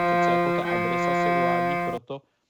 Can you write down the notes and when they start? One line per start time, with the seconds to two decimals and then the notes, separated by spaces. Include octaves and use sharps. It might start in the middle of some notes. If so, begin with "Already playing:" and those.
Already playing: F3
0.64 F3